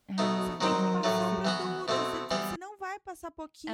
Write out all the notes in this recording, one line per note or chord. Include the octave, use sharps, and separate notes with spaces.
B2 A3 D#4
D#3 F#3 C4 D#4
A2 F#3 A3
E3 B3 F#4
B2 A3 C4
E3 G3 B3